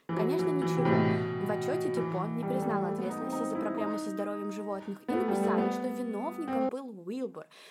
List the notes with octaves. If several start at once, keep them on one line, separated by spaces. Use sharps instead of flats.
E3
F#3
E3
E3
C3
A2
B2
E3
G3
A3
G3
A3
B3
D#4
C4
D#4
E4
D#4
B3
A3
G3
A3
B3
C4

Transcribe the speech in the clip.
Конечно, ничего. В отчете Дюпон не признал ответственности за проблему со здоровьем животных и написали, что виновником был Уилбор.